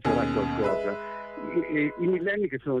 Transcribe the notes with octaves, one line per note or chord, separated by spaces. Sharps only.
D#2 B2 C#4 G#4
G#3 B4 E5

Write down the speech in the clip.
sarà qualcosa. I, i millenni che sono